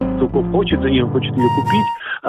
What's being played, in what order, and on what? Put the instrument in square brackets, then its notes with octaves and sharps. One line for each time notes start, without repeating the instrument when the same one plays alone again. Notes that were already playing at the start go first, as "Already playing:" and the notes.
[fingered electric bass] G#1 F#3 C4
A1 F3
D#2 G3 C4
G2 A#2 D3
[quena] A#5
A#5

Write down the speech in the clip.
Целков хочет за нее, он хочет ее купить.